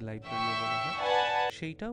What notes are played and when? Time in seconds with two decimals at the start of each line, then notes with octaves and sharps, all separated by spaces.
0.25 E5 G5 C#6 E6
1.01 B4 D5 F#5 G#5 A5